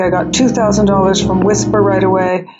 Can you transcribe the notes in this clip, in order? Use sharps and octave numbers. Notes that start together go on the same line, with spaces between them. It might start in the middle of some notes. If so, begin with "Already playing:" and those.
C2 C3 F3 A#3 D#4
C2 C3 D#3 G3
C#2 C#3 G3
C#3 F3 G#3
C2 A#2 G3 C#4
C2 A#2 G#3 D#4
A#2 G#3 D#4
A#2 F3 G#3 C#4